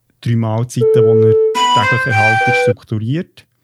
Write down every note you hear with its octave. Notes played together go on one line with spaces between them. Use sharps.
A4
B3 B5
C5 G6
G5
B4